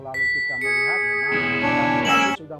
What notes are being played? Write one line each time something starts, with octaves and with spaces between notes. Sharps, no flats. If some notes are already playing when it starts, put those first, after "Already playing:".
B6
G#4 C#7
B1 E4
D4 C#5 G#5
G#2 A#3 C#4 G#5 E6 E7 F#7